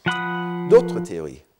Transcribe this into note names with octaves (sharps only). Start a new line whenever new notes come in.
F3 F#5 B5 D#6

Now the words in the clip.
D'autres théories,